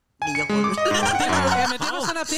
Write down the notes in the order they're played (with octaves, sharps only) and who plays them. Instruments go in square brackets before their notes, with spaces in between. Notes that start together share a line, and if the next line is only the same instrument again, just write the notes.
[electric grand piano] G#5
C#7
G#3
D6
D#5
G#2
G5
F#5
F#2
F#5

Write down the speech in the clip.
nære-rolle. det var, jo- ja, men det var sådan, at det...